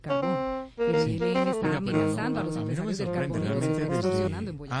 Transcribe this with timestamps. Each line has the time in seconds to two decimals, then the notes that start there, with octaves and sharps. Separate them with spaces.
0.09 C#4
0.22 C4
0.80 A#3
0.93 A#3
1.21 A#3
1.35 C4
1.45 C4
1.54 A3
1.63 D#3
1.92 D#3
2.21 D#3
3.05 F3
3.33 D#3
3.47 C#3
3.61 D#3
3.80 D#3
3.89 F3
4.03 F#3